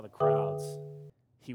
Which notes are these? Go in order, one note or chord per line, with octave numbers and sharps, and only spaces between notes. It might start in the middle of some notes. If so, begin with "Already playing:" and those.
D3 G#4 B4 E5 G5 D#6